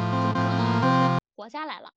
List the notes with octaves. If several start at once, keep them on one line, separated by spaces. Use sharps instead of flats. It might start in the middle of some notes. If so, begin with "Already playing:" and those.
Already playing: A2 F3
C4
A2 F3 C4
C4
A#3
C3 F3 C4